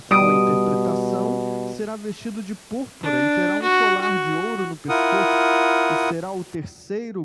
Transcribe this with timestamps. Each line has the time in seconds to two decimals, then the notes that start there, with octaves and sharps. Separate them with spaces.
0.11 B2 G3 D#6 D7 D#7
3.03 D4
3.62 F#4
4.01 F#4
4.89 E4 F4 A#4 F#5 D#6